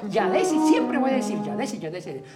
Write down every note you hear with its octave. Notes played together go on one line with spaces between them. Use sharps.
F#4
D#4
B3
G#3